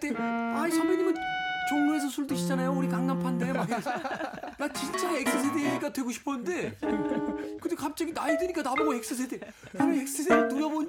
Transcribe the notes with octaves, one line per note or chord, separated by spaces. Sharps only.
A#3
E4
F#5
F3
F3 G#3 F4
A3 F#4 E5
B3 C4 D4 E4 A#4 E5
A2
B2 G3 C4 D#4 E4 F#4
D4 D#4 G#4
E5
A4 D#6 C7
C#4
A#3 A#4 E5 F5 D6 G6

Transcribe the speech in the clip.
때 아이 선배님은 종로에서 술 드시잖아요. 우리 강남판데 막 이래서 나 진짜 X세대가 되고 싶었는데 근데 갑자기 나이 드니까 나보고 X세대 나는 X세대를 누려본